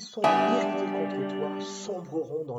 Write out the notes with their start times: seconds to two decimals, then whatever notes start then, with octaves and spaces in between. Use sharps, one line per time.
0.24 G3 B3 D4 E5 G#5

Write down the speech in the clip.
sont irrités contre toi sombreront dans